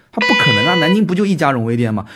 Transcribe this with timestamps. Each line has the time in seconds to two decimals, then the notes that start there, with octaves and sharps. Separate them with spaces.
0.22 B4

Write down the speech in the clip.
他不可能啊，南京不就一家荣威店吗？